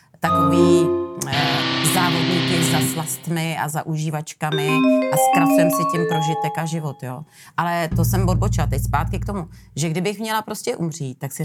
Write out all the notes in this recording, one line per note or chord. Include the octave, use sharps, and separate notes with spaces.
F#2 F3 D#6
F4
C3 E3
G4
C4
D#5
C5
G5
C#4
D#5
C#6
A4
G#5
A#1 G2